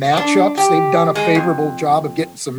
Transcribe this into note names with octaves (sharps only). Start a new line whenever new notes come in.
D4
G4
G#3
F2